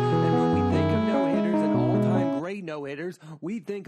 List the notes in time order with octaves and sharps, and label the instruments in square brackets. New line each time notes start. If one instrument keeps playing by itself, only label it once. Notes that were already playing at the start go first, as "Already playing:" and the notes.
Already playing: [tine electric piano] B2 [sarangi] G#4
[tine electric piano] E3
B3
F#2
[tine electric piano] D#3 [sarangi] E4
[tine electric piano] A3
C#4
[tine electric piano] G#3 [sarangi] E4
[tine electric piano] D#4
B2
G#3
C#4